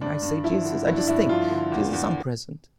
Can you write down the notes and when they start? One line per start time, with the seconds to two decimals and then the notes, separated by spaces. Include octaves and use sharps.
0.01 G2 D4
0.22 G2
0.44 F3 E4
0.65 D3
0.87 G2 E4
0.97 D4
1.07 G2 E4
1.29 F3 F4
1.51 D3
1.72 E2
1.93 E2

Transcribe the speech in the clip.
And I say, Jesus, I just think, Jesus, I'm present.